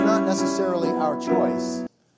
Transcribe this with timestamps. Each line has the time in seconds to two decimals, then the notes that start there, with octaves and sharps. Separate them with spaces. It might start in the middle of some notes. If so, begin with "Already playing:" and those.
Already playing: G3 C#4 E4
0.38 G3 C#4 E4
0.82 F#3 B3 E4
1.27 F#3 B3 E4